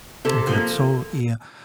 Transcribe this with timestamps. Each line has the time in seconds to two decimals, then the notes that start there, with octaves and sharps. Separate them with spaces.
0.25 C3 A4
0.47 F3
0.52 A#3